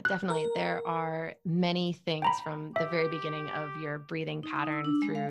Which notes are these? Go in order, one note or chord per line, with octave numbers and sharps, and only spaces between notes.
F#6
A#4
G5 A#5 B5
G4 E5
D#4
D#4
E6
D4
G#3
F5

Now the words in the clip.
definitely. There are many things from the very beginning of your breathing pattern through